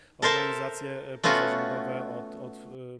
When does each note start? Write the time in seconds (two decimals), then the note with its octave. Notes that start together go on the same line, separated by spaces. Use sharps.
0.22 A4 A#4 C5 E5 A5
1.24 A3 B3 C#4 F4 F#4